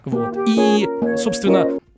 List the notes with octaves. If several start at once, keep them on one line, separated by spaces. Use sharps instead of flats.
A#3 G4
F4
G4
C#4 F4 G#4 A#4 C#5
A#4
A#3 C#5
C#5
C#4 F4 A#4 C#5 D#5
C5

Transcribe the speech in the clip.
Вот. И, собственно,